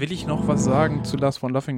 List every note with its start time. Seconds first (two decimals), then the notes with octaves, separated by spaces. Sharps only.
0.13 C2 F2 A#2 E3 G3 A3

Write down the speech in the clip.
Will ich noch was sagen zu Last One Laughing?